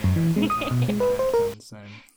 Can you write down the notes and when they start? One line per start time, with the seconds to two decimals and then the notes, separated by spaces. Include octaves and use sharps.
0.04 F#2
0.16 E3
0.36 G#3
0.50 D#6
0.71 B2
0.88 G#3
1.00 B4
1.19 C5
1.34 A#4